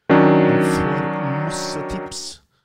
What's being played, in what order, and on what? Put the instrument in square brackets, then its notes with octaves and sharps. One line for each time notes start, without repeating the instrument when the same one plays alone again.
[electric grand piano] D#3 F#3 C#4 D4